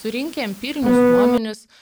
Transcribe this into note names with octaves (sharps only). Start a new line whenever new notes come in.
B3